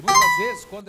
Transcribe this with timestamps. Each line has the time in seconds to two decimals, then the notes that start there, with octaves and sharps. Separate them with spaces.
0.08 G4
0.15 C6
0.22 B5